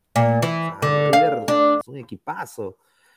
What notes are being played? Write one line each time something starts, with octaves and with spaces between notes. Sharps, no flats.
A#2
E3
D3
F5
D4